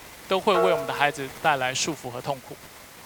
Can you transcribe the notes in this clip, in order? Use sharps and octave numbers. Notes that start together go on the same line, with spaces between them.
A#4 E5 G#5 C#6 E6 F6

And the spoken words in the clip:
都会为我们的孩子带来束缚和痛苦，